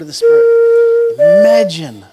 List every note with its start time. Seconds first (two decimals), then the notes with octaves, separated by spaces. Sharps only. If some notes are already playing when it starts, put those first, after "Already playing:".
0.22 A#4
1.19 D5